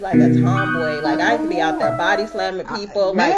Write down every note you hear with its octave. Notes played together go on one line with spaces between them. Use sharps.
B2 D#3
C#6 D#6 F#6 G6
D#4
E5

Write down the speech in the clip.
like a tomboy like I used to be out there body slamming I- people man,